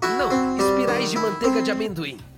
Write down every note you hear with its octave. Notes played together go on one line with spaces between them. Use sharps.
E4 F#4
C4
G3
D#3
E4
C4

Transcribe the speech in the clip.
Não, espirais de manteiga de amendoim.